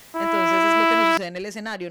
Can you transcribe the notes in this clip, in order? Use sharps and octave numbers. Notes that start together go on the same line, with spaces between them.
E4